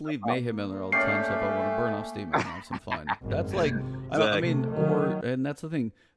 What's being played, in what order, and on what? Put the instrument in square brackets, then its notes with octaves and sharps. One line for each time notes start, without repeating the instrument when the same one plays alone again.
[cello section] A#3
[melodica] A3 [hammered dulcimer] C#4 G4 D5 [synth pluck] C7
[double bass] G#1 F#2
C3
C3 A3
D#3 F#3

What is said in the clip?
least leave stuff out. Mayhem in there all the time. So if I want to burn off Steam, I have some fun. That's like, I, I mean, or and that's the thing.